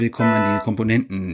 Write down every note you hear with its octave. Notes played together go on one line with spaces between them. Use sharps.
B4 E5 A5